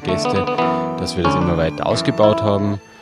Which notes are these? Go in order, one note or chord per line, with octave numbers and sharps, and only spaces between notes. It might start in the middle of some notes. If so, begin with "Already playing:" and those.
Already playing: E2 D3
A3
B3
B3
B3
F#2 E3 B3
D2 D3 C#4
D4
F#2 E3
E4
C#3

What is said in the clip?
Gäste, dass wir das immer weiter ausgebaut haben